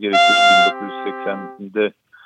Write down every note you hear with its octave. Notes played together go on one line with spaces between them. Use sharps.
C4 G4 F5